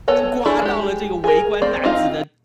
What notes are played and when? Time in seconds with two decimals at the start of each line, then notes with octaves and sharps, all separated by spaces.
0.08 B3 A4 C#5 F#5
0.45 D4 E4 G#4 A4
0.62 G#3 G4
1.24 G#4 A#4
1.62 A#3 C4 C5 D5
1.84 C4 D#4 F4 F5